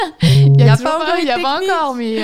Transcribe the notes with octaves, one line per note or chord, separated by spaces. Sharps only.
E3
C3
C#3